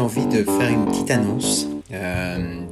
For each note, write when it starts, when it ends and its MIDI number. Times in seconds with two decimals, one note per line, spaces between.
0.15 0.36 31
0.47 0.63 43
0.68 0.82 38
0.86 1.03 30
1.13 1.22 47
1.27 1.42 31
1.42 1.53 32
1.56 1.77 38